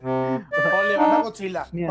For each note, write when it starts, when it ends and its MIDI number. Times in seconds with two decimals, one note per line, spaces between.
0.01 0.36 48
0.53 0.95 74
0.98 1.20 62
0.98 1.20 63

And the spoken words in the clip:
o sea O le van a Godzilla, Mira.